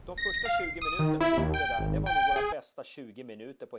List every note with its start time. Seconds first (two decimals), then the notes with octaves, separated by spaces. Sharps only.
0.18 A#6
0.45 F5
0.59 C7
0.82 D#6
0.99 D#3
1.21 E4
1.37 D#2
1.54 G5
1.79 G#1
2.06 G5
2.36 G#4